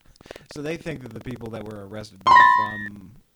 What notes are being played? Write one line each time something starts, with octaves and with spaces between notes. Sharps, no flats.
B5 C6 A6 A#6